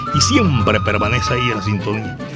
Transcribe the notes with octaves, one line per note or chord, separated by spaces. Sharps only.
F#1 D#6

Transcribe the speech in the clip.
y siempre permanece ahí en la sintonía.